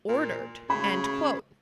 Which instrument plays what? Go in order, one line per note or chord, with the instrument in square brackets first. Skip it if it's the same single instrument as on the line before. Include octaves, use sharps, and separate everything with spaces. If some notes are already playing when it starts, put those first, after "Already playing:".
[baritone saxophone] A#2
[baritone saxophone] C#3 [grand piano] B5